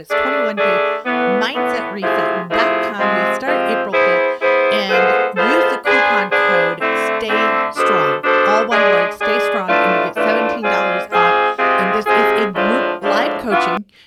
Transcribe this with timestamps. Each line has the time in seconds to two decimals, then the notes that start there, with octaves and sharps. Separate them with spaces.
0.10 A3 D4 G#4 D5
0.58 A3 D4 G#4 D5
1.05 A2 E3 B3
1.53 A2 E3 B3
2.02 C3 F3 A3 E4 G#4
2.50 C3 F3 A3 E4 G#4
2.97 C3 F3 G#3 C4
3.45 C3 F3 G#3 C4
3.93 B3 E4 G#4 C5
4.41 B3 E4 G#4 C5
4.89 G#3 B3 F4 A4 C5
5.36 G#3 B3 F4 A4 C5
5.84 B3 D4 G#4 C5
6.32 B3 D4 G#4 C5
6.80 D3 A3 C4 E4
7.28 D3 A3 C4 E4
7.76 B2 G#3 D4 A4 C5
8.23 B2 G#3 D4 A4 C5
8.71 G#3 D4 G#4 D5
9.20 G#3 D4 G#4 D5
9.68 A2 E3 A3 D4 F4
10.15 A2 E3 A3 D4 F4
10.63 G#3 C4 F4 G#4 D5
11.10 G#3 C4 F4 G#4 D5
11.58 C3 G#3 C4 F4 G#4
12.06 C3 G#3 C4 F4 G#4
12.54 A2 F3 G#3 D4 F4
13.03 A2 F3 G#3 D4 F4
13.49 E3 B3 D4 F4